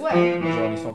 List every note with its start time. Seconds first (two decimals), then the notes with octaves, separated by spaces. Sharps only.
0.11 F3
0.42 E3